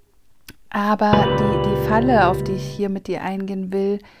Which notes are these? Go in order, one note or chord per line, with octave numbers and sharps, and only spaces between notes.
C#2 A#2 G3 B4